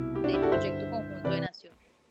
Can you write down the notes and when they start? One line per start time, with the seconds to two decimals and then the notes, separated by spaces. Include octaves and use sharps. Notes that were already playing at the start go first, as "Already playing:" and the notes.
Already playing: C2 B2 E4
0.15 E4 G4
0.24 D4 F#4
0.33 E4 G4
0.42 F#4 A4
0.51 G2 D3 C5 E5
1.24 C3 E3 B4 D5